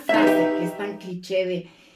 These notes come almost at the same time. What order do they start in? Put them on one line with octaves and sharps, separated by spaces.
E5 D#4 C#5 B4 G4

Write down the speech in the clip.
frase que es tan cliché de,